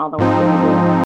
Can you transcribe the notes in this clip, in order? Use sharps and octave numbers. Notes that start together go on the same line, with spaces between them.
G#2 F3 C4 D#4